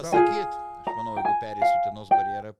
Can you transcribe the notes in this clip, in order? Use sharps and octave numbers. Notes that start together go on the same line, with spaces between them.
F4 G#4 G#5
A#5
G5
G#5
F5
G5